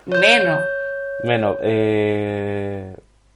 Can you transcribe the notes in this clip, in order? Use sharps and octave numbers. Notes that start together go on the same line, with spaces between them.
C#5 G6